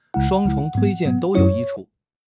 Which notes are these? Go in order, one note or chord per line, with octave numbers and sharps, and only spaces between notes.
C#2 C#3 G#3 E4 F#5
C#2 C#3 G#3 E4
G#2 F#3 B3
G#2 F#3 B3
F#2 F#3 C#4 E4 C#5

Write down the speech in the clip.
双重推荐都有益处。